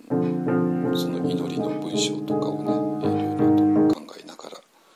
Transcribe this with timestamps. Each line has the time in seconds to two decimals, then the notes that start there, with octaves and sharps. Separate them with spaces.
0.10 D3 F3 C4
0.46 D3 F3 C4
0.83 D3 F3 C4
1.20 D3 F3 C4
1.57 D3 G#3 D#4 G#4
1.93 D3 G#3 D#4 G#4
2.30 D3 G#3 D#4 G#4
2.66 D3 G#3 D#4 G#4
3.03 G#2 D#3 G#3
3.39 G#2 D#3 G#3
3.76 D#3 G#3